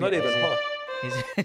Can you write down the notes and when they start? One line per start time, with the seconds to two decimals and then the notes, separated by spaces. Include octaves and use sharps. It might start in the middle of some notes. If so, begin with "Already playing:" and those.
0.17 D5
0.88 C5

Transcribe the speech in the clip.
not yet? even he- hot. Is